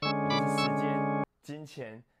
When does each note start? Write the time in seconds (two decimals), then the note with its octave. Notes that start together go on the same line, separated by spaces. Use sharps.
0.02 D3 G#3 C#4 C#6 E6
0.30 B5 D6
0.58 C#6 E6